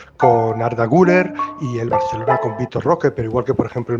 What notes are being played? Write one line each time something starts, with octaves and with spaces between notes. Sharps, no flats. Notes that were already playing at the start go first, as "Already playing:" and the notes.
F5 F#5 A5 D6 F#6
D4 D#5
C#6
C5 A5 D6
A4 E5 G5 G#5 B5 A6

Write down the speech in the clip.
con Arda Güler y el Barcelona con Vitor Roque, pero igual que por ejemplo el